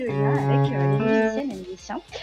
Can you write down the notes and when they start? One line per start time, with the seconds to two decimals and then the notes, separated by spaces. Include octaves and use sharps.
0.09 C#3
0.40 C#3
0.69 C#3
1.00 A3